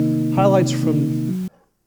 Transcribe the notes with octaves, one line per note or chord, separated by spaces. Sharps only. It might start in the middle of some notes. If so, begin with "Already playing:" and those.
Already playing: C3 D#3 A#3 D#4
C3
D#3 A#3 D#4
F#3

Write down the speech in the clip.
Highlights from